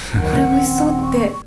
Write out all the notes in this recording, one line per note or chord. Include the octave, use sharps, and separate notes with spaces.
D2 D3 D#3 F#3 F#5
D#1 C4 C#4
C#6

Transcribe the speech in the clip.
これ美味しそうって。